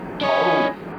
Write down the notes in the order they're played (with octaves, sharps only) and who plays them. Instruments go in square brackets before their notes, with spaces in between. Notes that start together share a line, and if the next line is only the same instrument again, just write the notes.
[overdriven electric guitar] D4 C#5 [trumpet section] D#5 B5 [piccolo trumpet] G#5